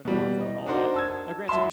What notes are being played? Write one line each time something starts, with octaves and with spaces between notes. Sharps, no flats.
B2 E3 G3
D#5
D4 D#4 F#4 A#4 C5 D5
A5 E6 G#6
F#3 E5 A5 C6 E7